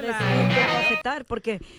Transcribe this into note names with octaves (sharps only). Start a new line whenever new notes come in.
B1
E3 C4
D#4